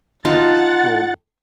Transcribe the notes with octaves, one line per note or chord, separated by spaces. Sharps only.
D#4 F4 F#5 A5 A6